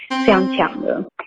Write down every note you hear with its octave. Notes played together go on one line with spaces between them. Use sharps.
C4